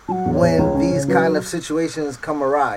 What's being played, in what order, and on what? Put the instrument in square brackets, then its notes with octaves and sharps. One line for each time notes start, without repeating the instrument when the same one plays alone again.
[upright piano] F#3 [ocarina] F#5 A5
[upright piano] E2
[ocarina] C#5
[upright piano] E2
C#2
C#4
C#3
[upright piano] F#3 [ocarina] B4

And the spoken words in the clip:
when these kind of situations come awry.